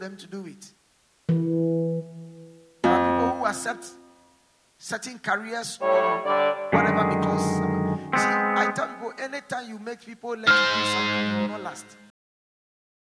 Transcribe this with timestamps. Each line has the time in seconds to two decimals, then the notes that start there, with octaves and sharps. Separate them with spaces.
1.29 E3
2.84 F2
5.81 A2 G3 C#5
6.25 D3 G3 D5
6.73 F#2 D3 D#3 G#3
8.13 G#3 B3 C4
10.47 G#2 C5 F6